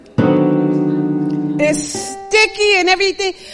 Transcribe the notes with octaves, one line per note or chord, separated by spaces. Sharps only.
D3 D#3 F#3 B3 C4 F#4
G4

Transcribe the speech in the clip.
It's sticky and everything.